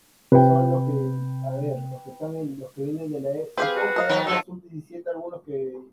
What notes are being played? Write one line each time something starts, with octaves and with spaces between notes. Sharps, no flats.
C3 B4 G5
C4 G4 G#4 B4 F5
F#4
A#4 D#5 F5
D#3 B3 D#4
G2 F3 F#3 A4